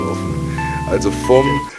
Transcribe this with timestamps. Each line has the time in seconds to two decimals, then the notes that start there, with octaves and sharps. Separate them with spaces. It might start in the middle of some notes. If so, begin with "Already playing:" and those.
Already playing: G2 F#3 C4 E4 C6 D6
0.26 D2 C3 E3
0.58 A5
0.91 C2 B2 A3 D4
1.24 B5
1.35 B5
1.46 B5